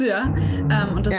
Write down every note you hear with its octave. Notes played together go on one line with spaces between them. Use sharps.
C2 G2 D#3 A3
F2 C#4
D3
F3 F#3 A3 B3
B1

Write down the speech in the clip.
ja. Ähm, und das